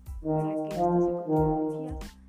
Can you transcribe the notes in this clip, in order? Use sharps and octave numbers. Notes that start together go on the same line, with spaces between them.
D#3
F3
D#3